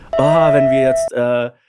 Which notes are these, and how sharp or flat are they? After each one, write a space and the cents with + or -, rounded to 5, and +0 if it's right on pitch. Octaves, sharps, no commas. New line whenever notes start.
E5 +0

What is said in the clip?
oh, wenn wir jetzt, äh,